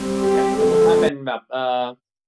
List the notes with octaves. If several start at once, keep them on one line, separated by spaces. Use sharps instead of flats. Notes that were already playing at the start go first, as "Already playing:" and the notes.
Already playing: G3 C4
G4
D3 F3 G#3 C4 A4